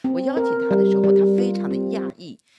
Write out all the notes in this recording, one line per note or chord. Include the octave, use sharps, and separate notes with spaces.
C4
A#4
G3
G3
F4
C4